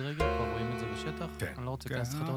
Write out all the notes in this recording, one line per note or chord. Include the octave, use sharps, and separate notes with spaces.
D2 A3 F4 F#4 A#4 C5 C#5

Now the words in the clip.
רגל, כבר רואים את זה בשטח? כן. אני לא רוצה להיכנס לך יותר